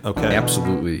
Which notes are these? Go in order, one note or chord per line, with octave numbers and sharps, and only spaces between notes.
A#1 D3 E3 D4
B2
B3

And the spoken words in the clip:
Okay. Absolutely.